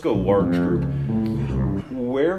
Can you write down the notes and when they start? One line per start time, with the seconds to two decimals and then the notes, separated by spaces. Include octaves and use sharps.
0.15 B1
0.28 G#2
0.40 F2
0.71 C#2
1.09 A2
1.33 C#2
1.50 C2
1.66 G2